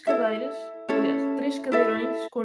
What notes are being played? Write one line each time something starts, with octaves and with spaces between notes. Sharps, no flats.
E4 A4 E5
C#4 E4 A4 C#5
E4 A4 E5